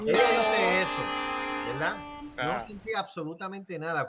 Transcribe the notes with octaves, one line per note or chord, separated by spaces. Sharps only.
A#3 C4 D4 G#4 D#5 E5 G5